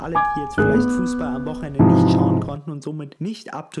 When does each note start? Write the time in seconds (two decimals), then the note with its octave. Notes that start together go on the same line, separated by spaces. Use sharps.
0.15 G#5 D6 G#6
0.57 D1 G#1 G#4 F#6
0.74 B3
1.79 G#2 C3 E3 F3 G#3